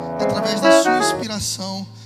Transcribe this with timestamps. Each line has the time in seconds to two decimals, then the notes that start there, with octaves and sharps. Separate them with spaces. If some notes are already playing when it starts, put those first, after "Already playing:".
Already playing: E2 C#3 E3
0.19 G#3 C4
0.35 G#3
0.41 A3
0.62 C#4 E4
0.83 D#2 D#3 F#3 D#4 F#4
1.00 E4 G#4